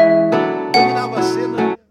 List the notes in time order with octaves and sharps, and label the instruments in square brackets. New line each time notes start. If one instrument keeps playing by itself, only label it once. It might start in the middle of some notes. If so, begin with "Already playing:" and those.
Already playing: [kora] E3 G#3 C#4 E4 [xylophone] E5
[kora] F#3 B3 D4 A4
[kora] B2 A3 C#4 [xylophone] F#5
[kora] F#3 B3 E4
F#3 A3 C#4